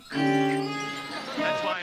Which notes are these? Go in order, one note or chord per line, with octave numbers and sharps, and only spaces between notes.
D3 C#4 G4
G#4
D#4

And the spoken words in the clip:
kook. That's why